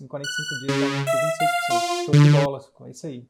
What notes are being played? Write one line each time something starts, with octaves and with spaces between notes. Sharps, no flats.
F#6
C#3
E5
F5
F4
D3